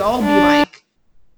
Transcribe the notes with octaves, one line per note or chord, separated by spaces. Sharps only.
D4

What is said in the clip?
all be like,